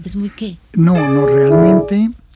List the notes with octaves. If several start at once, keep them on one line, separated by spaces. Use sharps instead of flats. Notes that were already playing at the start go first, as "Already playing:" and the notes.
G#4 D5
A1 D3 E4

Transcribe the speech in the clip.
¿Es muy qué? No, no, realmente